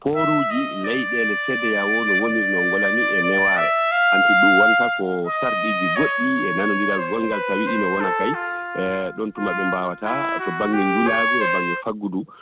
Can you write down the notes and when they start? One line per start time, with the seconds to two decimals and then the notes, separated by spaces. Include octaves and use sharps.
0.16 E5
0.51 D#5
0.84 D5
2.21 D5
3.23 D5
3.57 E5
3.92 F5
5.27 D#5
5.96 C#5
6.98 C5
7.33 B4
7.67 C5
8.01 A4
8.35 F4
9.38 F4
10.05 E4
10.40 F#4
10.74 G4
11.07 C#5
11.41 C5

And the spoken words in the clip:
poruuji leyɗeele cda o no wonirno ngolani e newaare hanti ɗum wonta ko sarɗiji goɗɗi e nanodiral golngal tawi ino wona kay e ɗon tuma ɓe mbawata to banggue juulagu e banggue faggudu